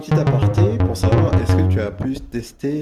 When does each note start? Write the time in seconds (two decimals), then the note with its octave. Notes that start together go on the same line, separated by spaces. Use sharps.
0.11 D#3
0.27 C#3
0.42 G#2
0.57 G#2
0.80 F#2
1.03 F#2
1.12 A#2
1.18 G#2
1.33 F#2
1.49 F#2